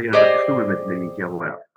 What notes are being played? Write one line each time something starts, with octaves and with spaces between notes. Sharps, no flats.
G4 G#4 C5 D5 D#5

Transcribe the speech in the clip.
για να ταυτιστούμε με την ελληνική αγορά.